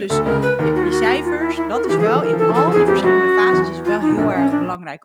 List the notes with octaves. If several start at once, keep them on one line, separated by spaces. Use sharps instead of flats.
D2 D3 A4
C#2 C#3 A#4
B4
D#2 D#3 A#4
F#4
F4
F#4
F4
E4
E4
A#4
F#4
E3 G4
F3 G#4
E3 A4
F3
E3 A#4
F3
E3 A4
F3
E3 A4
F3
E2 E3 G#4
F2 F3 G4
G3
F#2 F#3 F#4
E2 E3
F4
D#4
B2
A#1 A#2 D4
C#4
D4